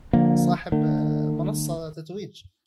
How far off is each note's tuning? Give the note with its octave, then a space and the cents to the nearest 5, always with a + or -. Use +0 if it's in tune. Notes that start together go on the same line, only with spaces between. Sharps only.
D3 +0 F3 +30 A#3 +0
D3 +45 A3 +40